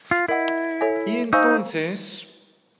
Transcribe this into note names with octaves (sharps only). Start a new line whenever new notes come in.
F4
E4 A#4 D#5 F#5
A4 C#5 E5 G#5
D#4 C5 F5 G#5 C#6 E6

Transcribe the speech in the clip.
Y entonces,